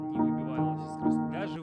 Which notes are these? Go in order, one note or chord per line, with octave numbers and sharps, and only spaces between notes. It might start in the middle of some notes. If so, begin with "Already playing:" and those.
Already playing: D#3 D#4
A#3 D#4
D#3
A#3 D#4